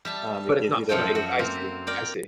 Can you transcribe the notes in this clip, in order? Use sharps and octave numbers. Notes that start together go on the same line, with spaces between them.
G3 E5 A5
F#2 F3 A4 G5
F#4
A#3 C4
A#4 D5 G5